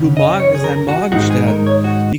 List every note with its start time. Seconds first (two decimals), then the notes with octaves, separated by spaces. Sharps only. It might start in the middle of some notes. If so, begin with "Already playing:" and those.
Already playing: F#2 C#3 F#3 C#4
0.17 D#5
0.40 C#5
0.55 G#4
0.64 A#4
0.88 F#4
1.12 G#2 D#3 G#3 D#4 F#4
1.30 G#4
1.48 A#4
1.67 C#5
1.84 F#4